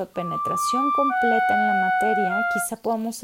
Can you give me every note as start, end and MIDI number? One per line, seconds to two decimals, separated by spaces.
0.17 1.10 86
1.11 2.27 78
2.29 2.61 77